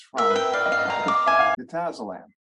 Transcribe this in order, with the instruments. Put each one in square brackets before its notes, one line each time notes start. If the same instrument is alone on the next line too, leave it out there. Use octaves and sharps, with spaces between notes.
[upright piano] A#4 [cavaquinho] E5
[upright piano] B4
[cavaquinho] G5
[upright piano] D5 [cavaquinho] F5
[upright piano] D#5
[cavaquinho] F5
[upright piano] D#5
[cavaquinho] A#5
D6
[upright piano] E5 [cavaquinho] G#5
[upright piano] F5